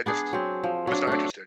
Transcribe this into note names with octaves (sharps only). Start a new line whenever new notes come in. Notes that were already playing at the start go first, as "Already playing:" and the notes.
B3 D4 G#4
F#3 C4
F3
F#3 D4
A3 D4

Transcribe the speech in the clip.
I just I'm just not interested.